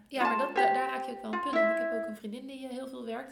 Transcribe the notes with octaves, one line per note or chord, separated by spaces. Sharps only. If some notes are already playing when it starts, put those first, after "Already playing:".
F4 A5
G4 C5
F4
E4 E5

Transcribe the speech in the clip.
Ja, maar dat, daar, daar raak je ook wel een punt. Want ik heb ook een vriendin die eh, heel veel werkt.